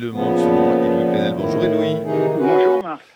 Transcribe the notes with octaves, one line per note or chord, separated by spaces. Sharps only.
A#2 C#3 F3 B3
A2 D#3 E4
C3 D#3 E3 D#4 G#4
C#4 F#4 B4